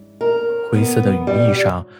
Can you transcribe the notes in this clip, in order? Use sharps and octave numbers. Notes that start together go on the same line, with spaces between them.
A#4
B3
G3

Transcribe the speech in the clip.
灰色的羽翼上